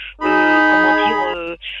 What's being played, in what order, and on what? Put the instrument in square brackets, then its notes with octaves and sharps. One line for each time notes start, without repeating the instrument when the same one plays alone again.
[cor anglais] D#4 [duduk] G#4 [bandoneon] B5